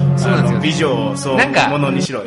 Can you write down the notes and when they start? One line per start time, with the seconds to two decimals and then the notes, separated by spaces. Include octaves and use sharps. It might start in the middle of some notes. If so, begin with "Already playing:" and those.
Already playing: F#2 C#3 F3
0.16 F4
0.48 D4
0.78 C#4
1.73 D3 F#3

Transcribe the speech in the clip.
そうなんですよね美女をそうなんか、ものにしろよ。